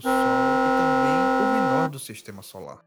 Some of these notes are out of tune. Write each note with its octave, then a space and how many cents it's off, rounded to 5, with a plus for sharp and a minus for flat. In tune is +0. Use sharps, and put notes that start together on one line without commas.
C4 +0 A#4 +45